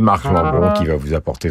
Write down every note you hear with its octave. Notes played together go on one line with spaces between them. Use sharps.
C#3
C4
D#3
C3
G#3